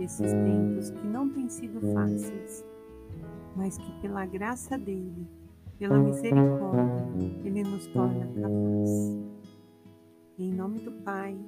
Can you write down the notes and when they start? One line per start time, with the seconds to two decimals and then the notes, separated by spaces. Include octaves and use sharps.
0.19 G#2
1.82 G#2
5.90 C#3
6.31 C#3
6.72 B2
7.13 F#2
7.95 B2
8.35 G#2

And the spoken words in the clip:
esses tempos que não têm sido fáceis, mas que pela graça dele, pela misericórdia, ele nos torna capaz. Em nome do Pai,